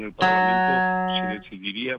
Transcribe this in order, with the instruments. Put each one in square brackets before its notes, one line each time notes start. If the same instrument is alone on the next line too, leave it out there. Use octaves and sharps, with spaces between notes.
[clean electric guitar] F#3